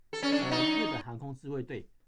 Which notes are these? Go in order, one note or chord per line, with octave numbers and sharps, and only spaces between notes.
A4
C#4
D4
F#3
D#4